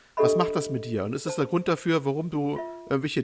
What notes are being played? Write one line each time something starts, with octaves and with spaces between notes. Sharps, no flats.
D4 G4 A4 D#5 E5 B5
C5 A5
F4 E5